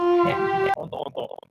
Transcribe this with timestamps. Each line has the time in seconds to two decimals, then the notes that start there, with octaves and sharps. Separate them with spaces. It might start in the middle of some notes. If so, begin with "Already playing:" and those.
Already playing: F4
0.34 G4